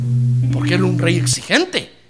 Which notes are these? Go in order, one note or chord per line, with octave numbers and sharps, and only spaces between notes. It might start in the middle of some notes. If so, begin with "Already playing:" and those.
Already playing: B2 A#3
C4
C#4
D4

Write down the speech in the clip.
Porque era un rey exigente